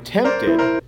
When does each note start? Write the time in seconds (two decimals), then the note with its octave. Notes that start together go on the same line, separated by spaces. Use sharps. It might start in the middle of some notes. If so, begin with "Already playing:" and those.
0.24 A#4 C5 D5
0.47 E4
0.59 A#4 C5